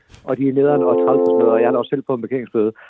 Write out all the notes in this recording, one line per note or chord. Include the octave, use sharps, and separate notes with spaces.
C4 F4 A4